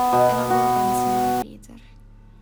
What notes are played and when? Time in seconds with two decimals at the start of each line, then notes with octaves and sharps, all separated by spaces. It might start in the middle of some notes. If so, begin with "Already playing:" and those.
Already playing: B3
0.13 B2
0.50 F#4